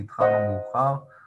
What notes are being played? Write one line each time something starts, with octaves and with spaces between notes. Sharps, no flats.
C5 D#5 F#5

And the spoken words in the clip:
התחלנו מאוחר,